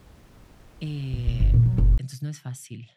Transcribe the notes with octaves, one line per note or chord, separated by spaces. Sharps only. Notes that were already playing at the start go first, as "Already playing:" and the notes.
A#2
B2
G1
E2 A#2
F#3
F#1